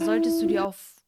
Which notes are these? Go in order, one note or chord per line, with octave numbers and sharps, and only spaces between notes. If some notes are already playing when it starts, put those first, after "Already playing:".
Already playing: E4
F4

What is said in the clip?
solltest du dir auf